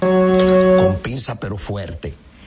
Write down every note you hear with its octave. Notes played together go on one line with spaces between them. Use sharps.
F#3 C#5